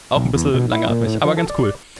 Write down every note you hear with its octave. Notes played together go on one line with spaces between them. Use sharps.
B1
E2
B2
E4
A#2
A2
F3
A4
D5
D5